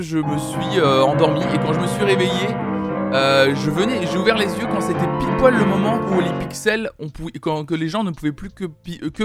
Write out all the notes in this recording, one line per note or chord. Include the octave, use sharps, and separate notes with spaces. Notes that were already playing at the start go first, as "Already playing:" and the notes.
C2 C3 D#3 G#5
C2 C3 D#3 G5
F#5
C2 C3 D#3 F#5
D5
C2 C3 D#3 C#5
C#2 B2 G3 A#3
C#2 B2 G3 A#3
C#2 B2 G3 A#3 B4
B4
C#2 B2 G3 A#3
G2 D#3 G3 B3 A4
B4
G2 D#3 G3 B3 C5
C#5
C5
G2 D#3 G3 B3 B4
A#4
A4
G2 D#3 G3 B3 A4
A#4
G#1 G2 E3 A3 C5
C#5
G#1 G2 E3 A3
G#1 G2 E3 A3
G#1 G2 E3 A3 F#5
F#5
F#2 D3 F3 A3 G5
A#5
B5
F#2 D3 F3 A3 A#5
F#2 D3 F3 A3 A5
F#2 D3 F3 A3
F#1 F2 C#3 F#3 A#3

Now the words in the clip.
je me suis endormi. Et quand je me suis réveillé, je venais, j'ai ouvert les yeux quand c'était pile poil le moment où les pixels, quand, que les gens ne pouvaient plus que, que